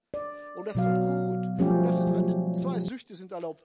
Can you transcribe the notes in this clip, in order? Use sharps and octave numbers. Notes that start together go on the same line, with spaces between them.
D5
B2 F#3 F5
F3 G3 A3 C#4 G4
F#3